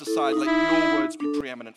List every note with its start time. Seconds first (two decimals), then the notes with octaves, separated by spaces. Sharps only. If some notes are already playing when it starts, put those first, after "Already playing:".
0.07 E4 A4
0.32 D#4
0.47 E4
1.20 D4 A4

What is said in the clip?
aside. Let your words be preeminent